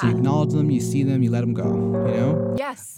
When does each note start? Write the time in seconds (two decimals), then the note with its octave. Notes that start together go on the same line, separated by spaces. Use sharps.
0.03 A#2 F3 A3 F#4
1.64 A2 F#3 A#3 G4
1.94 C#5
2.04 C5